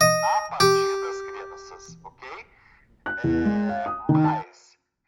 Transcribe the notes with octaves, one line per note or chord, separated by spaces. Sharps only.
D#5
G4
F#6
E2
G#3
F5
D#6
D#3
A5